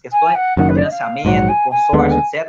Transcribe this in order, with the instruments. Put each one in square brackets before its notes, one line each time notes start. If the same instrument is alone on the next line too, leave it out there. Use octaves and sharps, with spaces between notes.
[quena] G#5
F#5
[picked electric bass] F#1 F#2 D#3 [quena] F#5
[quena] B4
D5
D#5
F5
[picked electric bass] A#1 G#2 F#3 [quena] F#5
[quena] G#5
G#5
[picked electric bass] D#2 D3 G#3 B3 [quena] F#5
[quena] G#5